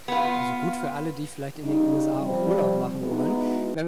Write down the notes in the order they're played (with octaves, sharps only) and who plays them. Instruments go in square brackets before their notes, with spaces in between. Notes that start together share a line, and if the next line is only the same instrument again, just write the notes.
[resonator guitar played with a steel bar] B3 F4
[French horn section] C#3 G3 C#4 D#4
F3 G3 C4
G#3 B3 D#4 E4 F#4